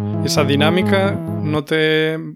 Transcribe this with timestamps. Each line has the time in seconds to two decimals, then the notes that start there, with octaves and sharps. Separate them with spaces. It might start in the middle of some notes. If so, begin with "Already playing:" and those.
Already playing: G#2
0.13 E3
0.36 G#2
0.60 G#3
0.82 G#2
1.05 E3
1.27 G#2